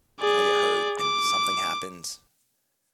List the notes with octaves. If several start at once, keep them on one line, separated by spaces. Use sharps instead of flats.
G#4 D5
D6